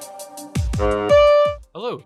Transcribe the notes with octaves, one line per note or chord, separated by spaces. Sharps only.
G#2
D5